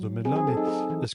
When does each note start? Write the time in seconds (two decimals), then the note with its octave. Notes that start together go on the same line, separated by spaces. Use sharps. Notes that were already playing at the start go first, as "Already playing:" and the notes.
Already playing: F#3
0.25 C4 G#4
0.36 G#4
0.47 A4
0.57 D#4
0.68 G#4
0.90 E3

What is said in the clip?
domaine-là, mais est-ce